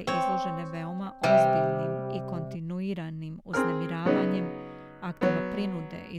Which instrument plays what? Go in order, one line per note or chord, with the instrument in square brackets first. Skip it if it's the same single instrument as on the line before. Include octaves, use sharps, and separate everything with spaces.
[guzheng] C4 C#5
C3 G3
[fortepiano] C4 G#4 A#4 F6
C#3 F#3 B3 D#4
F#3 B3